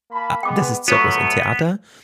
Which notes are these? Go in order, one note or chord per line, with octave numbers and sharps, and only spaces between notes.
A#3 A5 B5
G#3 B3 G5 D6
F#3 A3 B3 F4 C#5 C#6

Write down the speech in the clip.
ah, das ist Zirkus und Theater,